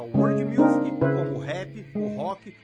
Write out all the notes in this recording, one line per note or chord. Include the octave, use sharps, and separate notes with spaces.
C#3 G#3 A3 C#4 G#4
A#3 C4 D4 D#4 A#4
C#3 E4 B4 C5
G#3